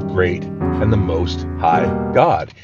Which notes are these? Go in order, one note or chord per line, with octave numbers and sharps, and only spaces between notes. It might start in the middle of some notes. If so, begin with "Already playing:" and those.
Already playing: F#2 D#3 G3
E2 C#3 F#3
B2 G3 A#3